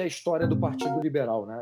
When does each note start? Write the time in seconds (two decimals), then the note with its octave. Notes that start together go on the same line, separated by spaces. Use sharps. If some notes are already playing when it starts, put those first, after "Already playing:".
0.42 G#2 B2 C4
0.81 F#4 A#4 F5